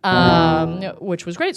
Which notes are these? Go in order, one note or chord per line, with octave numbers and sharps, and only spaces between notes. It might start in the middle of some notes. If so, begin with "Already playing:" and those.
B2
F2
B2
E2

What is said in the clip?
Um, which was great.